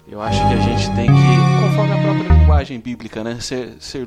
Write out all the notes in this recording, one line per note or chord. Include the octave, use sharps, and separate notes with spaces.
G#1 G2 G#5
C#3 F3 F#4 D6
F3 D#4
D#2